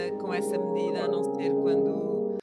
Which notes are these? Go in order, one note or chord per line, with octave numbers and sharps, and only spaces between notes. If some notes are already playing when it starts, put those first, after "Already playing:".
Already playing: G#2 C4 A#4
G3
C#3 A#4
C#4
C#5
C#3
C5
G3
C#3 G#4
C4
C#3
G#3
G2
A#3
G2